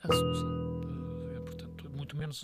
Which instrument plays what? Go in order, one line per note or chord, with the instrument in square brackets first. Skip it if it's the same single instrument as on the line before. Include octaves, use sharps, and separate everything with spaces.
[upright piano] E1 B4 D#6 F7